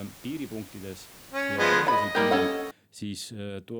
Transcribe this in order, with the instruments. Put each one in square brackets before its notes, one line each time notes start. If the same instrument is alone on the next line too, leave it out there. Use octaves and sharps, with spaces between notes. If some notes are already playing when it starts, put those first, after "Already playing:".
[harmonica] C#4
F3 G#3 B3
[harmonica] D#5 [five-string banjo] A5 B5
[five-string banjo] G3 A#3 G4
C#4 A4 F#5